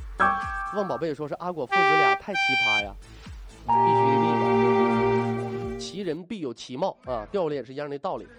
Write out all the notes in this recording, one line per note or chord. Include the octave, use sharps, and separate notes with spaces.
G5 C#6 D6 E6 G6 G#6
G4
G5
A#2 G4 G#5 A#5